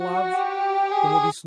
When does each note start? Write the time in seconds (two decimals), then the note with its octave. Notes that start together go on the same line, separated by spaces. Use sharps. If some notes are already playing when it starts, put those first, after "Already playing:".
Already playing: F#4
0.33 G4
0.92 G#4